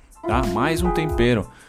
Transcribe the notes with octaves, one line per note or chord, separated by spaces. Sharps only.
E4 F4
G#4 B4 G5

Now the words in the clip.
tá? Mais um tempero.